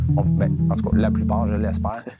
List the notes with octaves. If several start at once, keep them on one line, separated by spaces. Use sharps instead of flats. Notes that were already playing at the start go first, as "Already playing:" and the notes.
Already playing: E2 B2
D3
E3
D3 F#3
E3 G3
A3
G3
E2 C3 F#3 A3